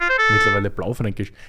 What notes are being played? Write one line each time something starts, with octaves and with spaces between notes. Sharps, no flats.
F4
C5
A4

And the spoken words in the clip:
mittlerweile Blaufränkisch.